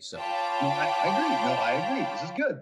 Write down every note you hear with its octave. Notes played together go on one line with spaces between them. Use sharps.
F4 C#5 G5 A5 B5 D6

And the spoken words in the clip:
So no, I, I, agree. No, I agree. This is good.